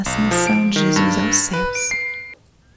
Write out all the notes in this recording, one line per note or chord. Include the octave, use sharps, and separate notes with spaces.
B1
F3
D7
D#3
G2
B4
D7
C7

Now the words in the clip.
ascensão de Jesus aos céus.